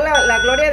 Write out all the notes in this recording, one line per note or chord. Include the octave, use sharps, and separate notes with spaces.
F#6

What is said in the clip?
la, la gloria